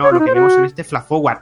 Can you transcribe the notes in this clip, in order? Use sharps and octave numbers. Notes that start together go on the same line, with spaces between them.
C#5
F4
D#4
C5
F#4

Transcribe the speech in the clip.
lo que vemos en este flash forward.